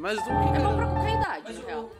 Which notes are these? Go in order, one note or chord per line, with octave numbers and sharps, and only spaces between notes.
A5
E1 E2 D3 G5
A5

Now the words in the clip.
Mas o que. É cara- bom pra qualquer idade, Mas o, real.